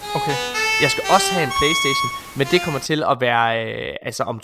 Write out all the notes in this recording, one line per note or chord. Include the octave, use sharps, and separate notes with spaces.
G#4
B3
A4
G4
C#6
F4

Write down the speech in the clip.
Okay. Jeg skal også have en Playstation, men det kommer til at være øh, altså om